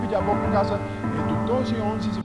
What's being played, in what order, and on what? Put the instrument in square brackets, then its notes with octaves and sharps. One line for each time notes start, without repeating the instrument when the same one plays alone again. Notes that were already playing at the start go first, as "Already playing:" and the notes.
Already playing: [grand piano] G2
G2
A2
G2
A2
G2
A2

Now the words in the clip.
видя, Бог му каза, ето този е онзи, за